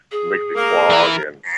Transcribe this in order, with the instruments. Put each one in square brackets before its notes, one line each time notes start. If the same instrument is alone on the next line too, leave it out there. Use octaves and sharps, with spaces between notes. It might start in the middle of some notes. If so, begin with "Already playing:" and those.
[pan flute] G#4
[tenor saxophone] A#3 [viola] A#4
[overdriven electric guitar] E3 E4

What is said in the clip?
makes it clog, and